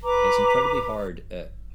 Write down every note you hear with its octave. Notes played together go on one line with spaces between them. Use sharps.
B4 A#5 D6